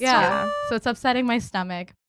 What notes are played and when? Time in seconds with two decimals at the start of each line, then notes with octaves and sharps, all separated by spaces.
0.13 D#4
0.22 C5
0.30 D5